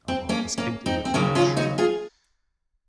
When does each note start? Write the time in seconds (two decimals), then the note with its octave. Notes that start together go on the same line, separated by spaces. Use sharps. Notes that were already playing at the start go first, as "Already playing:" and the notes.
0.08 C4
0.29 A#3 C#4
0.58 A#3 C#4
0.86 C4 D#4
1.05 C4
1.14 D#2 C#3 F#3 A#3 C#4
1.35 C#4 F4
1.56 D#4 F#4
1.78 F4 G#4